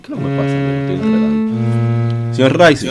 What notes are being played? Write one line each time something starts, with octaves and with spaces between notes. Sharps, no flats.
C#3
A3
A#2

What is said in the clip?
¿Qué es lo que me pasa, amigo? Me estoy enredando. Señor Rising.